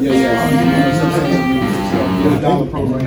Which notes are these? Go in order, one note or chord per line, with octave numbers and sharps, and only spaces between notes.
A#3
F3
G4
G2
F#2